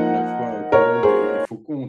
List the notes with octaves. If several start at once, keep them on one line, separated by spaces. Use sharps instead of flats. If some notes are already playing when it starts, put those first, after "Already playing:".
Already playing: F3 A#3 D#4 F#5
A#4 C#5
G#4 C5